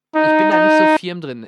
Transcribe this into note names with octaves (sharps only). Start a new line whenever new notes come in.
D#4
D#4